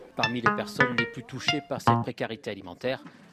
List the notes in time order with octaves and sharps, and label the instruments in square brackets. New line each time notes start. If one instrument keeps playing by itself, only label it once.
[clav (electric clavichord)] A5
G#3
B3
A#4
F5
A#2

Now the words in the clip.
Parmi les personnes les plus touchées par cette précarité alimentaire,